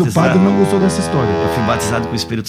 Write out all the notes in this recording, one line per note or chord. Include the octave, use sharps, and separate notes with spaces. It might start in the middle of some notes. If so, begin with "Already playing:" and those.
G2
E2